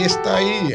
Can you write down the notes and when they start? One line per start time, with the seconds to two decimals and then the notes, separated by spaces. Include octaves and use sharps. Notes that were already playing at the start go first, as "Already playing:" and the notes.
Already playing: F#4 G4
0.10 A4
0.34 B4